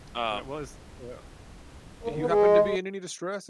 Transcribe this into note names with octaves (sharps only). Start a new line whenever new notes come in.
A#3
D3
D#3
B3
G#3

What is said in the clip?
Uh, Um, well, is, uh, do you happen to be in any distress?